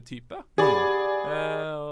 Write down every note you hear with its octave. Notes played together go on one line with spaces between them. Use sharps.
G4 G#4 D5 F#5 B5